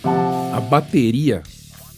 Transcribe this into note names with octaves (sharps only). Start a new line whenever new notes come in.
C3 F3 F#5 A5